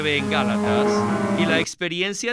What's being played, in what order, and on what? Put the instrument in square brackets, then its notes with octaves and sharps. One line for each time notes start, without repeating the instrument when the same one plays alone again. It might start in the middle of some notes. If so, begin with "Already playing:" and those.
Already playing: [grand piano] G2
[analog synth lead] G#3
[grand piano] G#2
A#2
A#2
G#2
[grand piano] E3 [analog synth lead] G3
[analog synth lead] G3
E3
[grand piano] C#3